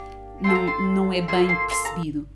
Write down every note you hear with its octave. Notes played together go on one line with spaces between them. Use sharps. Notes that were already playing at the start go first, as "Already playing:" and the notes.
Already playing: A#3 D4 G4
C4 F4 A4 C6
A#5
C6
A#3 F4 A4 C6
C6
C6
A#5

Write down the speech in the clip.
não, não é bem percebido.